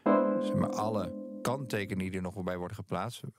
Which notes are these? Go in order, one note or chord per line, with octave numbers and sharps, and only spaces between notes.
G#3 B3 D4 E4 C5